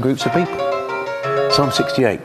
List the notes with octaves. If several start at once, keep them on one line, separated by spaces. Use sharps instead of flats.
C3 G3 A#3 C#4 F4
F4
E4 G4
C#5 F5
C5 E5
G4 A#4
A#4 C#5
C#3 E3 E5
C#5 F5
C5 E5
C5 E5
C#5 F5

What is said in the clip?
groups of people. Psalm 68,